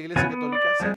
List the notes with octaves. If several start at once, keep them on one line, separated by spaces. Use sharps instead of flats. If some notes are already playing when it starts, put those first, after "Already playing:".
C#3 E3 B3 F4 F#4 G#5
B3
D5
F3 G3 G#3